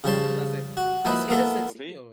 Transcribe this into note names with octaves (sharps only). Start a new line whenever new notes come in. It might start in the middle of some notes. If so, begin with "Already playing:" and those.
C#3 F3 G3 C#5 A5 C6
F#4
F3 A#3 D#4 E4 B4
A#3 B3 E4 F4 A4